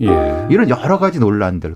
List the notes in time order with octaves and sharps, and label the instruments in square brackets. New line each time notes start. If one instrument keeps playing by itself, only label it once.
[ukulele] D#4 F4 G4 D#5